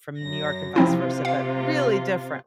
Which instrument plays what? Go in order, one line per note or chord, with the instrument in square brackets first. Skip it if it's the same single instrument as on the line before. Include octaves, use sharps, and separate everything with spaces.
[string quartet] F#2 A#6
[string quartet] C3 F4 [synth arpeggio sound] F3 C4 E4
[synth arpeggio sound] F5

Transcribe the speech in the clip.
from New York and vice versa, but really different,